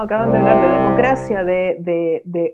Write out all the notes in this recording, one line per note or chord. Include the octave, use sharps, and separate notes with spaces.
C2 C3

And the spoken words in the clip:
Acaban de hablar de democracia, de,